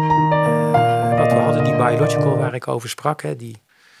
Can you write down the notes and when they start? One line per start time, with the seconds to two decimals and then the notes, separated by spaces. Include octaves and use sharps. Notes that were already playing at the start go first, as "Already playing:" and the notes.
Already playing: D#3 A#5
0.10 A#5
0.18 D#3
0.31 D5
0.46 A#3
0.74 A#2 F5
1.02 A#3
1.12 D5
1.17 D#5
1.31 A#2
1.60 D3 D#5
1.88 A#3
2.02 D5
2.16 D3